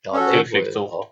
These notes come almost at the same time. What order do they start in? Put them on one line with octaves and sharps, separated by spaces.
C#4 A4 F#4